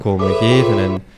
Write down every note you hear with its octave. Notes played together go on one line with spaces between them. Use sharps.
G#4 A4 B4 C#5 E5 D6
F4 G#4 G5